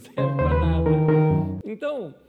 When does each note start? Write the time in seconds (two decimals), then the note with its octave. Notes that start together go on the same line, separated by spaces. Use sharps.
0.18 C#3 C5
0.39 D#2 C5
0.52 B4
0.63 E3
0.86 D#3 A#4
1.08 D#3 A#4
1.30 F#2